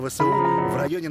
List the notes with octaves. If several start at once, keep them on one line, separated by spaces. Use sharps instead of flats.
C#3 B5
A#5
F3
A#5
F#2